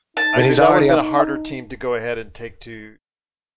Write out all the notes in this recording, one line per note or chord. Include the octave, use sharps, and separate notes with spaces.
D#4 A5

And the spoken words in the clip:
I And agree, he's that would have already been a harder team to go ahead and take to.